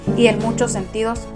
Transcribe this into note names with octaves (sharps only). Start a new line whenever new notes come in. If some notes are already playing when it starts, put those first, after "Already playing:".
D3 G3 A3 A#3